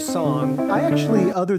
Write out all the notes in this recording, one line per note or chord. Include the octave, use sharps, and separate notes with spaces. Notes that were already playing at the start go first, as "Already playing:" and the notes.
Already playing: D#4
C4
D3
C4
C4 E4
D4
D3 D#4
D3 D4
A3
C#4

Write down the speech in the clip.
song, I actually, other